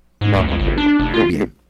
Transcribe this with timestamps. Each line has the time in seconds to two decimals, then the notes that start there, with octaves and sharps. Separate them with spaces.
0.21 G#2
0.35 D2
0.48 C#2
0.59 G1
0.78 D4
1.00 F1
1.14 F4